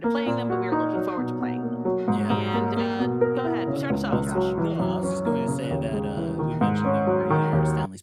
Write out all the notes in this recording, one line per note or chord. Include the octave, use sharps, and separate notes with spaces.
A#3
A#2
F#4
D#4
F#3
B2
B2
A#3
F#3
G#2
G#2
A#3
A#3
B2
A#4
E4
C#3
C#2
C#2
F#3
E3
F#2
C#4
A#3
C#3
D#2
G#3
E3
D#3
G#2
C#4
F#3
D#3
D#2